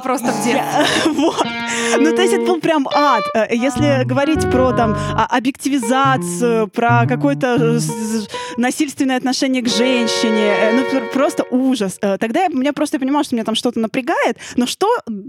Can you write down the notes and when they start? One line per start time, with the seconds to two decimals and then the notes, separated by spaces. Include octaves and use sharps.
0.24 A2 D3 A#3 G#5 A5
0.83 G#3
1.45 A#3
2.92 D5
3.57 B3
3.76 B2 A#3
4.16 C#4
4.35 E2 G#2 F#4
4.69 B2 D#3 G#3
4.83 G1 D3
5.83 A#4
6.05 C#3
6.17 F3
6.89 B2
7.05 D3
7.57 D#3
7.89 A#4
8.34 B4
9.66 F#4 A#4 C#5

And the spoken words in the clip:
просто в детстве. вот. Ну, то есть это был прям ад. Э, если говорить про там объективизацию, про какое-то э, насильственное отношение к женщине, ну, просто ужас. Тогда я, меня просто понимала, что меня там что-то напрягает, но что